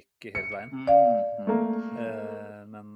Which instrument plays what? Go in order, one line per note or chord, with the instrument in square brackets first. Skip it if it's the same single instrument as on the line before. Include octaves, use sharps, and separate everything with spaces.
[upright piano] C#7
[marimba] D5 F5
[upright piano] A3 A#3